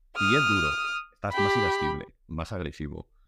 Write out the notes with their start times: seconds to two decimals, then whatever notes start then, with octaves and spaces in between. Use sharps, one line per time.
0.16 D#6 F6
1.31 G4 B5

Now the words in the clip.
si es duro, estás más irascible, más agresivo,